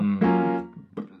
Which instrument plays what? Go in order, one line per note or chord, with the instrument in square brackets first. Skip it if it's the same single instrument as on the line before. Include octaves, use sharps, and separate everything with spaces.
[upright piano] F#3 A#3 C#4 F4